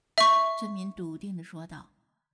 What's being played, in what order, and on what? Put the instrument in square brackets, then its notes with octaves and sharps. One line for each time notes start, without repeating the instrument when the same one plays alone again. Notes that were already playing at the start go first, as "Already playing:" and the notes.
[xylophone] E5 C#6